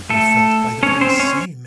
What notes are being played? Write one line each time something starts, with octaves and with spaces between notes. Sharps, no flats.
A3 A4
C#4 C#5
C4 C5
C#4 C#5